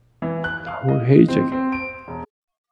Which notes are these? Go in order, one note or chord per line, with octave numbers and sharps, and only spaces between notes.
E3
F#6
F5
D#5
C4
C4
D7
E1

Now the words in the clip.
너무 회의적이에요.